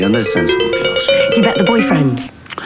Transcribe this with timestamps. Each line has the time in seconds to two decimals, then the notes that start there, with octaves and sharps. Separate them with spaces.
0.02 A#4
0.14 C5
0.26 A4
0.37 F4
0.49 F#4
0.60 A#4
0.73 C5
0.85 C5
0.96 C5
1.08 C#5
1.20 C5
1.32 A#4
1.43 C5
1.55 C#5
1.67 C5
1.79 C#4
1.90 C4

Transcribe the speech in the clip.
And they're sensible girls. Do you vet the boyfriends?